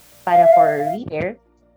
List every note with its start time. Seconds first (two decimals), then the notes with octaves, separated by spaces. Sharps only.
0.32 F5
0.42 E5
0.52 F5